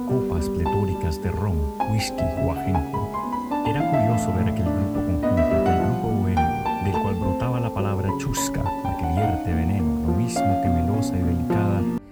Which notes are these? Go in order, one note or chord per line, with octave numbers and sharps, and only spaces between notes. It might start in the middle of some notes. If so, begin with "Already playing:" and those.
Already playing: B3
G3
G3
G3 A5
G3
G#3
G#3
C4 G#5
G5
C4
E5
C#3 E5
F#5
C#3
G#5
G#3 B5
C6
B3
B5
D4 A5
A5
E3 F5
E5
A2
A2
D4
D4
B3 D#5
E5
G3 E5
F#5
F3
A#2
A#3 G5
A#3 A5
A3 A5
C4
C4
F#3
C#3 B5
C#4 B5
C#4 A5
G5
C#4
F#5
F5
D#4 F#5
A#2
A#3
F3
C#4 F5
B2
C#4
B2
F3
A#3